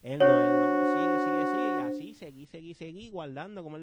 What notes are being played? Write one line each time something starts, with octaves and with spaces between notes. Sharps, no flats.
D4 F#4 C5 C#5